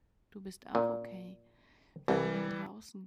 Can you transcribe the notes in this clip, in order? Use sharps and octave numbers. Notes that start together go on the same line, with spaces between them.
A#2
C2 E3 G3